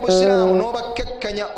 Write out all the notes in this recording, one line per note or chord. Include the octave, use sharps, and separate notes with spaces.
F#3
G3
F#3